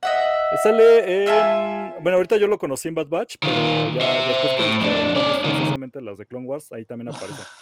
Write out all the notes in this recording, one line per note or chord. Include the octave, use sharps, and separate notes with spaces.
D#5 E5 F#5
F4 E5 G#5 A5
D#3 F4
C5 E5
A2
F2 D4
C#4 D5
C#2 D#3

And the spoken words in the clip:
sale en. Bueno, ahorita yo lo conocí en Bad Batch, pero ya, ya después que nos aventamos forzosamente las de Clone Wars, ahí también aparece.